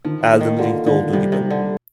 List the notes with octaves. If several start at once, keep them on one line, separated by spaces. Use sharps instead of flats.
D#3 F3
F3
A#3
D#3
D3 F4
D3 D#3
C3 G3
C3
G3
D3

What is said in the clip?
Elden Ring'de olduğu gibi.